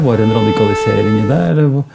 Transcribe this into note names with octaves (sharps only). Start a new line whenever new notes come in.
A4